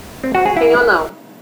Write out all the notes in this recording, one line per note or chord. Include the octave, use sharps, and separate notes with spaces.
C4
F#4
G#4
E4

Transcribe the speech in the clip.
Sim ou não?